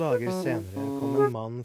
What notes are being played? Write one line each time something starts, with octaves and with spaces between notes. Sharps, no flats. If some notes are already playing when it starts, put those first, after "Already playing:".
B4
F#3
E3
C#3
C#3
G#4